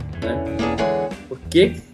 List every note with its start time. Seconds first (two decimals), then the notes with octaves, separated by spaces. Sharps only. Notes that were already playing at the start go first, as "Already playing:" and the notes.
0.22 D3 E3 C#4
0.59 A#3 B3 C#4 D4 G#4
0.78 D3 E3 G#3 G#4 C#5 F#5